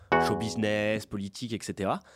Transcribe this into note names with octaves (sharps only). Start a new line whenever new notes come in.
E2 F#4 F#5